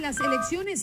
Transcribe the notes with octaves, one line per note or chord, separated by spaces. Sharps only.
E5 D6 D#6 G6